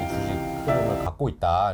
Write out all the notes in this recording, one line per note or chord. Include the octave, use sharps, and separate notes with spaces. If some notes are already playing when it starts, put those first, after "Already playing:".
Already playing: C#2 C3 E3 F5 G5
C#2 C3 E3
C#2 C3 E3 D5 E5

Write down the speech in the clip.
이 주식 흐름을 갖고 있다.